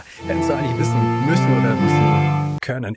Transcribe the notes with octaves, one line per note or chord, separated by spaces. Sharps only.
F2 C3 E3 A4
A#2 F3 A#3 A4
C3 G3 C4
G2 D3 F3 A4